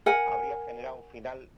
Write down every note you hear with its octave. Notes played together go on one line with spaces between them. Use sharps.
A#4 F#5 G#5